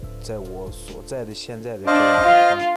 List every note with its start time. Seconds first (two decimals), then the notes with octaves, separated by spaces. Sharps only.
1.87 D4 C5 D#5 F5
2.22 F4